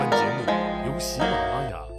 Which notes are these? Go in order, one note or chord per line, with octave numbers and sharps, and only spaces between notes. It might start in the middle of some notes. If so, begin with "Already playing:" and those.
Already playing: D#3 G#3 B3 F4
A#4 D5
F3 G#3
F#3 A#3 D#4